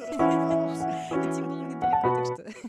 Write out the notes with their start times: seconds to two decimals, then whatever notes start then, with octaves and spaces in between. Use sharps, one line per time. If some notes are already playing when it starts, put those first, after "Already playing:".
Already playing: E5
0.19 E3 C#4 E4 F#5
0.50 E5
0.80 F#5
1.11 E3 C#4 F#4
1.82 F#5
1.93 A5
2.04 B2 B3 F#4 B5